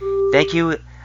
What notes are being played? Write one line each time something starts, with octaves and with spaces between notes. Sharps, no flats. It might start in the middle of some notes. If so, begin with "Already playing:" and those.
Already playing: G4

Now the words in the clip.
Thank you,